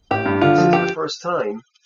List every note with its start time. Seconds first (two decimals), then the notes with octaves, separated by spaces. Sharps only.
0.11 A1 G4
0.26 G2
0.41 D3 F4
0.58 F3
0.73 G4